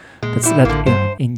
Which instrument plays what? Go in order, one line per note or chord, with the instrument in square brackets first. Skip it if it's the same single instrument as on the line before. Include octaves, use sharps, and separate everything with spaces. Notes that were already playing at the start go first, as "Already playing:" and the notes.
[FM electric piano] A#2 [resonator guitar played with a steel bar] G#3
[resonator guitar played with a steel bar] G3 E4
[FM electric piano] A1 [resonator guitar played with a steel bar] D3 A#3
[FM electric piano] G2 [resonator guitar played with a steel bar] C5